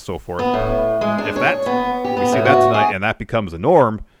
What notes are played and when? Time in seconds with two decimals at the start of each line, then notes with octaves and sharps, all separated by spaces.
0.39 B3
0.54 A2
1.01 G#3
1.18 D4
1.36 C#5
1.66 B3
2.04 G4
2.17 B3
2.32 A2
2.45 F#4
2.74 G#4